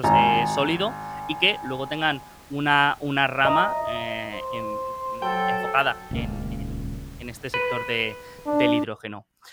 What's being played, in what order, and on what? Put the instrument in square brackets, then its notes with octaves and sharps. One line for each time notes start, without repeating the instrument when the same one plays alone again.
[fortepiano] G#1 A#5
[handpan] D#5 [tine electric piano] E5 A#5
[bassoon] C5
[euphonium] F#3 [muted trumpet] A4 [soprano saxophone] G5
[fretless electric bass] D#1 C#2 A#3
[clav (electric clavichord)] B4
[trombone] D4